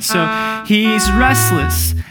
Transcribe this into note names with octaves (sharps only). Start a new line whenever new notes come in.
A3
F#4
B1
A2
E2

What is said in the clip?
So he's restless